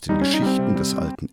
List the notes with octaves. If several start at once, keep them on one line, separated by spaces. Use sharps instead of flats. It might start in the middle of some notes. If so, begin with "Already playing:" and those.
G3 D#4
C#4
G3
D#4
G3 C4
C3
G3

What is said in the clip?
den Geschichten des alten